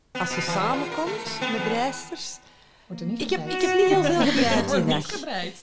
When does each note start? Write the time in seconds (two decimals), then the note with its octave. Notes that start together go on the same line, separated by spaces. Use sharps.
0.15 B3
0.31 B2
0.47 E3
0.60 E2
0.74 F4
0.92 A#4
1.07 A3
1.26 A3
1.41 B3
1.58 E2
2.90 A#3
3.44 F#4
3.89 D#3
4.42 G2